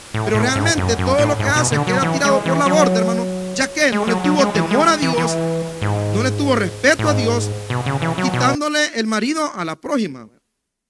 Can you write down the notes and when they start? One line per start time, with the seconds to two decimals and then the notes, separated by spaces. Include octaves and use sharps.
0.14 A2
0.34 A2
0.56 G#2
0.77 F#2
0.98 F#2
1.19 A2
1.39 G#2
1.56 B2
1.72 D3
1.87 F#3
2.02 E3
2.25 G#3
2.46 E3
2.66 F#3
3.92 G#3
4.07 F#3
4.24 F#3
4.39 G#3
4.55 E3
4.71 G#3
5.02 E3
5.18 E3
5.82 G#2
6.99 A2
7.08 G#2
7.70 B2
7.86 C#3
8.02 E3
8.18 F#3
8.34 B2